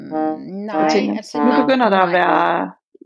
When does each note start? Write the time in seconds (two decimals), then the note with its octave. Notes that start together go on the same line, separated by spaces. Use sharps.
0.12 D#3
0.73 D#3
1.34 D3
2.26 D#3